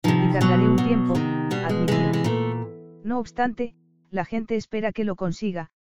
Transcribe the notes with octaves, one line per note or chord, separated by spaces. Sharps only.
C3 D#3 F3
B2 F#3
B2
C3 D#3
B2 G3
G#3
C3 E3 G#3
G#3
A#2 A3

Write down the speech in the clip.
y tardaré un tiempo, admitió. No obstante, la gente espera que lo consiga,